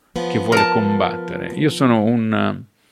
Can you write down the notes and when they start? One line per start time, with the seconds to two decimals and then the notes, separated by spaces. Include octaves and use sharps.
0.16 F3 B3
0.52 A#4 A5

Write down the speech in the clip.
che vuole combattere. Io sono un,